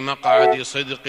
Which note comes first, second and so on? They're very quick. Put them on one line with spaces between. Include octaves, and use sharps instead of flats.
F#5 E5 A4 F#4